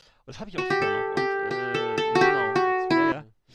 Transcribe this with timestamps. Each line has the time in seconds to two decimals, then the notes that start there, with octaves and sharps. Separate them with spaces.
0.58 F#4
0.70 G4
0.82 A4
1.17 G4
1.51 G4
1.74 A4
1.98 A4
2.15 F#4
2.21 G4
2.56 F#4
2.90 E4